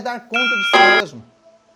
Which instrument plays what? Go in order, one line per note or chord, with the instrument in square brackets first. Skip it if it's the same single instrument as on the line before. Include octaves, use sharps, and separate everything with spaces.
[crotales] F6 D7 E7
[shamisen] F#3 G3 C4 [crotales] D#6 G#6 C7